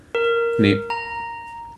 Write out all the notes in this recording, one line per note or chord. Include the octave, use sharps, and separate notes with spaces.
A#4
A#5